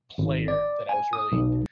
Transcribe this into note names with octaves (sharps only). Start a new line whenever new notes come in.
G#1
D5
G#5
D#6
B1